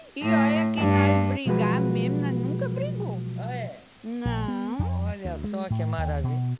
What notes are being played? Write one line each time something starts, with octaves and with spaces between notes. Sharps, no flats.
A2
G2
B1 F3 G#3 F#4 B4
A#1
B3
F2
D2
G#3
A2
D#2
B2